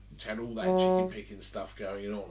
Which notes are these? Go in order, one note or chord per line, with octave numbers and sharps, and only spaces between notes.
F#3